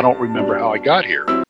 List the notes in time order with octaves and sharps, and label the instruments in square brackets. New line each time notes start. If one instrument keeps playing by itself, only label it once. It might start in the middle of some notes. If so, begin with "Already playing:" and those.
Already playing: [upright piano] G2 A5
B2 G3 D4
F#3 C4 E4 E6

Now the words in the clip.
don't remember how I got here.